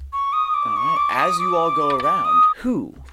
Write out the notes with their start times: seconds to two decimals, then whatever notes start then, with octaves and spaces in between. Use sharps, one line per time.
0.13 C#6
0.33 D#6
0.54 D6
0.76 C#6
0.96 D6
1.18 D#6
1.39 D6
2.03 D6
2.25 D#6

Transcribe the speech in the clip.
All right. As you all go around, who